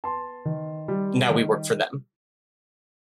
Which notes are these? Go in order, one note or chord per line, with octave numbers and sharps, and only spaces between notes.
B3 A5 C6
D#3
G3
D#3